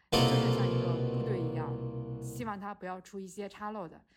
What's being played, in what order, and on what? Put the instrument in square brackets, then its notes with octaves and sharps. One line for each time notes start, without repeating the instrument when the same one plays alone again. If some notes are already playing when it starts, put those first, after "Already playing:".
[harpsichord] C2 B2 A#3 F4 A4 B5